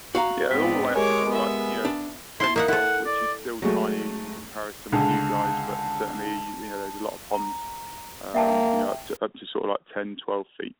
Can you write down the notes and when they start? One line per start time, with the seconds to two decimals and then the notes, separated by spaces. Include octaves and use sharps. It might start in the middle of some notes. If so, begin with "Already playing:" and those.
0.15 F#4 F5 A#5
0.51 G#2 B3 C4 D4 B6
0.95 G#3 G4 A#4 C#5 G#5 D6
1.28 B3 E5
1.85 D4
2.40 E4 A5 C6
2.56 A#3 D#4 E5 F#5
2.68 E4 A4 F#5
3.06 D5
3.62 F#3 G#3 A3
4.92 C#2 D3 G#4 A5
7.34 A#5
8.34 A#3 E5 G5 A5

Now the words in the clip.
yeah, all the way up to sort of like you know ten foot, which is still tiny in comparison with you guys, but certainly you know there's a lot of ponds, um, you know up to up to sort of like 10, 12 feet.